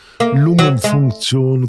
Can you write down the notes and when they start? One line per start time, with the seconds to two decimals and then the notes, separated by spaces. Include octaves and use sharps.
0.20 A#3
0.59 F#3
0.84 G#3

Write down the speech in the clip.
Lungenfunktion,